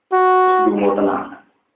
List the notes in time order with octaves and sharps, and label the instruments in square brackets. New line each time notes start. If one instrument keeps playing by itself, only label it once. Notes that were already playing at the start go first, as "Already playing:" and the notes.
[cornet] F#4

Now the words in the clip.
Terus dulu tenang.